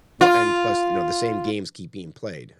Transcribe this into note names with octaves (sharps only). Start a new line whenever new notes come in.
F4